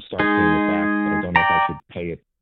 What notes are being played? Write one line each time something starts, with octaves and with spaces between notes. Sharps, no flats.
G#3 D#4 G#4
D5 G5 A#5